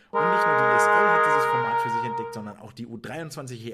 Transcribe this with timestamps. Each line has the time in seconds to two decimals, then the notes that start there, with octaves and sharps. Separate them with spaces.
0.15 G#3 A#4